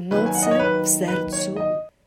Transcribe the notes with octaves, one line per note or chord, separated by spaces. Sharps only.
D#2 D#3 F#3 B4
G#5
F#5
D#5
C#5
B4
B4
C#5
D#5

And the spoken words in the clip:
nocy w sercu,